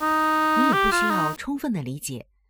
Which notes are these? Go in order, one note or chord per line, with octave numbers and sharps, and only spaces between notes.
D#4
G4
F4
D#4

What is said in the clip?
你也不需要充分的理解